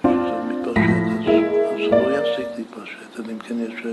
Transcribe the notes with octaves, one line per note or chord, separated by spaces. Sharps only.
C4 D4 F4
A2 F3 A#6 B6
G#3 A#3 E4
A#3 D5